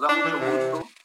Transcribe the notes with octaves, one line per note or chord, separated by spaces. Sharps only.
D4
E3
C3